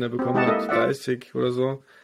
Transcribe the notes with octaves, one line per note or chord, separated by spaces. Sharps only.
C4 G4
G#3 E4 G4 D#5 F#5 A5
A#3 E4 A4 D#5 E5
F4 D5 E5 F#5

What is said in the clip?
er bekommen hat, 30 oder so,